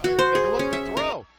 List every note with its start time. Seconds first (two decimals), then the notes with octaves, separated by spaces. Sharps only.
0.04 F#4
0.19 C5
0.35 G#4
0.59 C#4
0.73 E5
0.97 A#4